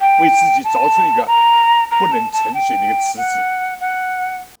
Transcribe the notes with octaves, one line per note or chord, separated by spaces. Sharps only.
G5
A5
A#5
A#5
A5
A5
G5
F#5
F#5